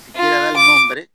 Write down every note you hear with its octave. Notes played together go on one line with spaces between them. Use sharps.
F4
D6